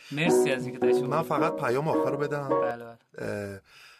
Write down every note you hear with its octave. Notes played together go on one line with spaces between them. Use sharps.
B3 D#4 F#4
B3 D#4 F#4
D#4 A#4 C#5
D#4 A#4 C#5
D#4 A#4 C#5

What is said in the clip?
مرسی از اینکه تشریف من فقط پیام آخر رو بدم. بله بله.